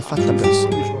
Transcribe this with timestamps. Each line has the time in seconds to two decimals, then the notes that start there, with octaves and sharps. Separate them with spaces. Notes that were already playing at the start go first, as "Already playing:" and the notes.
0.16 G#2 G3 F4
0.44 G4
0.72 G#4